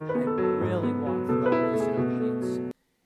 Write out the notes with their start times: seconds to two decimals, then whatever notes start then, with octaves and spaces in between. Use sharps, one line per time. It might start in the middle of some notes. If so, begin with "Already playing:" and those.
Already playing: D#3
0.09 B4
0.15 B3
0.27 A4
0.38 F#3
0.43 A4
0.61 G#2
0.83 B3
1.06 F#3
1.29 B2 A4
1.46 B4
1.52 E4
1.62 A4
1.74 A3
1.80 G#4
1.97 B2 F#4
2.20 A3
2.42 F#3